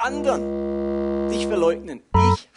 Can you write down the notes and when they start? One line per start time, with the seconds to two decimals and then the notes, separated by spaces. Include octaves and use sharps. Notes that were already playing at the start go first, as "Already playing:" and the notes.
0.03 C#2
2.14 F#2 A4 A#5 B5